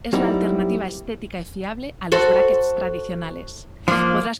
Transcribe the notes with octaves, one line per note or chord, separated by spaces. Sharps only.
F#3 G3 A#3 C4 D#4 E4
F#4 A4 C5
F3 A#3 D4